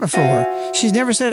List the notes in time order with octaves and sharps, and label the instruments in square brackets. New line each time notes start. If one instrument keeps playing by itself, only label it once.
[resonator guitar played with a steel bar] F4 F#4 C5 E5 G#5